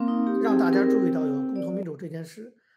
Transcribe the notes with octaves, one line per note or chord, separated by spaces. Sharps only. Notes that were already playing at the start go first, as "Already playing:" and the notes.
Already playing: A#3 C4
D#4
G4
C4 G#4
A#4
D5